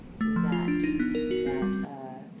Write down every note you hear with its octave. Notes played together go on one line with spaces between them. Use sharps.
A3
F3
F4
D4
D#4
B3
A#4
F#4
C4
G3